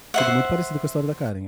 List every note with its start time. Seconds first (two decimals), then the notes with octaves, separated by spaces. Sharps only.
0.14 C5 E5 F#5